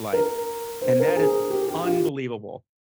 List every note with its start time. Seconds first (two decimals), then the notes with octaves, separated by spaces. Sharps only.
0.13 A#4
0.81 C5
0.99 A#4
1.16 G#4
1.50 G4
1.68 G4
1.84 F4